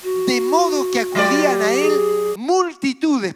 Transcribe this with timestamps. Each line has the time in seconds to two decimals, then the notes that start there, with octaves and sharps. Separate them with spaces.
0.03 F#4
1.15 F#3 G4 D5
1.81 G#4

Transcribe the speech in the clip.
de modo que acudían a él multitudes